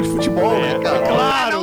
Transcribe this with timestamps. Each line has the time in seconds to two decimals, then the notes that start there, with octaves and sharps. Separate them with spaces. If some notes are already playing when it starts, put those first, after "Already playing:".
Already playing: A2 E3 A3 B4
0.19 D5
0.40 A4
0.50 B4
0.71 C5
0.85 D5
0.91 C5
1.02 E5
1.13 E3 A3 D5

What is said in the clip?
de futebol, né, cara? é Pra claro.